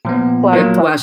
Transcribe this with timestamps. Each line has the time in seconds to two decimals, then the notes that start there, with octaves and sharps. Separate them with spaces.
0.05 A#2 F3 B3
0.53 F#3 A#3 F4 A#4